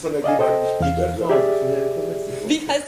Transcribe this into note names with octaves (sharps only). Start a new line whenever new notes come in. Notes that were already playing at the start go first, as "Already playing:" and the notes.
D5 D#5 F5 G#5
A4 C5 D#5 G5
E2 F5
G4 G#4 D5 E5